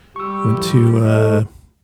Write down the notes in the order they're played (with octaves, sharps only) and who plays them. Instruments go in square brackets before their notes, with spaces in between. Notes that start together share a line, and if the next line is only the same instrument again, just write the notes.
[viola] G3 G4 [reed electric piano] C#6 E6
[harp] A2 F3
[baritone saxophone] A3 [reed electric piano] D#5 [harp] F6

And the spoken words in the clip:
went to, uh,